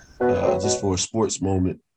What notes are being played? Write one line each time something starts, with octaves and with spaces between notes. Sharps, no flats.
B2 B4
F#3 A3 C4 C#5
B2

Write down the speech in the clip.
uh, just for a sports moment